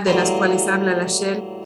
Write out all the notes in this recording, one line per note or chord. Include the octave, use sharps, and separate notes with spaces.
A2 E3 F#3 G3 A#3 F4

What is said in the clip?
de las cuales habla la Shell